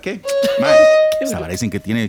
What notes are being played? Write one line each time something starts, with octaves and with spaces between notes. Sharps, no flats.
C#5
D#5